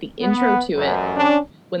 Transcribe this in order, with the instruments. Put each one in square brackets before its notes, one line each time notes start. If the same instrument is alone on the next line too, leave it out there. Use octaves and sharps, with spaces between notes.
[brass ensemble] B3
A1 F#2
[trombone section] C#4 D4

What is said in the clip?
the intro to it, when